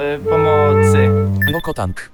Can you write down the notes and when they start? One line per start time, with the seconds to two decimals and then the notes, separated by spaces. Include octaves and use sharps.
0.24 G2 A4